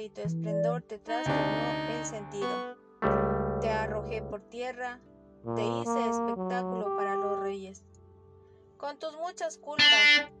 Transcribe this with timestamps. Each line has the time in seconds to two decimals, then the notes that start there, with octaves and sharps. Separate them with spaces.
0.25 E3
0.46 D5
1.09 D#4
1.26 D2 C3 D4
2.42 B3 C#6
3.02 C#2 G3 A3
5.45 A#2
5.86 A#3
6.36 F#3
6.83 G4
9.79 D4